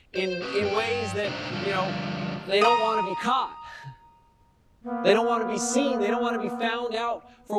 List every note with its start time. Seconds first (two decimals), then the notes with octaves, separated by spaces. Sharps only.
0.15 C5
0.42 F#4 G4 B4
0.61 G2 F#4 G5
1.25 C3 D4 D#4 F#4 C5
1.53 D3 F3 G3 F4
2.61 A#5 D#6
4.84 A#3 B3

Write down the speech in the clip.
in, in ways that, you know, they don't want to be caught. They don't want to be seen. They don't want to be found out for